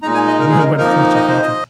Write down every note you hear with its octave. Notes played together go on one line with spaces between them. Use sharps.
A#2 G#3 D#4 A#5
G#5
D#5
A#4
G#4
A#4
F2 F3 A#3 D#4 A#4
D#5
C5
D#5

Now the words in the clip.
muy buenas noches, ¿cómo estás?